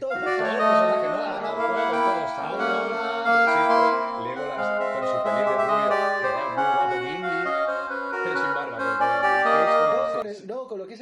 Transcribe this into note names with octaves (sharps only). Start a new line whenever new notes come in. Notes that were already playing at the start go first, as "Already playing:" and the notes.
F#4 F5
D5
A3
C#5
A3 D#5
F#4
D4
A#3
E4 E5
F5
A#3
F#5
E4 G5
A#3
C#4
A#3 F#5
C#4
A#3
A#3 F5
E4 G5
A#3 C6
C4
E4
C4 F#5
G#3 F5
C4 E5
C4 D#5
G#3 E5
G4 E5
E5
G#3 D#5
G4 D5
G4
C5
E4
C#4 F#5
F#4
F#5
F#4
F#4 F5
C#4 D#5
C#4 C5
C#4 B4
F#4 A#4
C#4 B4
C#4
C#4 C5
C#4 D5
G4 D5
A#3 D#5
A#3 D#5
A#3